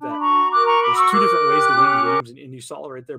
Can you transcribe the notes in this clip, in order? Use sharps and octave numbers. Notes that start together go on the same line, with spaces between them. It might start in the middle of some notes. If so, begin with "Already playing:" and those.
Already playing: D4
B5
F#4 A#5 C#6
A#4 D6 F#6
A#5 C#6
F#4 B5 D6
C#6 E6
A#4 D6 F#6
G4
C#4
A#4